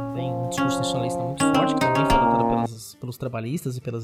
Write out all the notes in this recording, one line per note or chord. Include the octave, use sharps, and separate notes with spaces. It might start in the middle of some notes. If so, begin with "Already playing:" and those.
Already playing: C#4
F3
F3 C#4
D#3 C#4
C4
C3 D#4
C#4
A#3
A#2